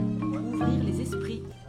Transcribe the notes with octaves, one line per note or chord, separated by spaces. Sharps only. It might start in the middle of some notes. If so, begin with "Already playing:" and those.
Already playing: A#2 F#3 A3 D4
D#4
D#4
F2 C#3 F3 G#3 B3 E4
F4
G4